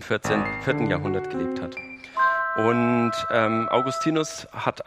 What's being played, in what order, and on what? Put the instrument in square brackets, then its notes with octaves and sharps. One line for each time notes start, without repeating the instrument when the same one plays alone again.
[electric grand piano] G#1
C7
D3
F#4
C4
D7
[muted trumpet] E5 [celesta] C6 G6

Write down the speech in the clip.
14, 4. Jahrhundert gelebt hat. Und ähm, Augustinus hat